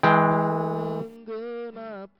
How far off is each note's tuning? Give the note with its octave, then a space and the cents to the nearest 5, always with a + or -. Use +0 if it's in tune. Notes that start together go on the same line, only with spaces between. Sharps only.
E3 -30 G#3 +0 G5 +0